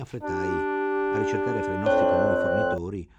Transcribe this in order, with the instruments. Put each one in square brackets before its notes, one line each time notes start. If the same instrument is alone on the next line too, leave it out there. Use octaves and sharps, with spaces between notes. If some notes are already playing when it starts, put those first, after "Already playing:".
[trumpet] D4 [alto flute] G4
[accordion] F2 C4 F#6 [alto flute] C5 [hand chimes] C#5